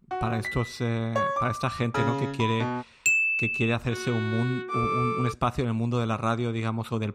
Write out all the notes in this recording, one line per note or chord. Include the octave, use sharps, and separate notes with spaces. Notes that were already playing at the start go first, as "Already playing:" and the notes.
F#4
B6
C#5
D6
C#3
B5
B2
E7
F#4
A4 D6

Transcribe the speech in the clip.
para estos, para esta gente, ¿no? Que quiere que quiere hacerse un, un, espacio en el mundo de la radio, digamos, o del